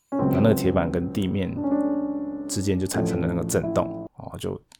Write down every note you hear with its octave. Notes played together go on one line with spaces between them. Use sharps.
C#4
C#2 C#3 F#3 C4
D4
C#4
D4
A1 A2 F3
E4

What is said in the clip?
那那个铁板跟地面之间就产生了那个震动哦，就